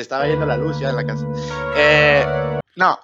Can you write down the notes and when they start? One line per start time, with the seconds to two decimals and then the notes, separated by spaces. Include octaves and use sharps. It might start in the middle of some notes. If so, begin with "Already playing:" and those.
0.19 D2 D3 A#3 B4
1.50 A#4 C#5
1.72 C#5 E5
1.95 D5 F#5
2.16 D5 F#5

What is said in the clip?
estaba yendo la luz ya en la casa. Eh, no,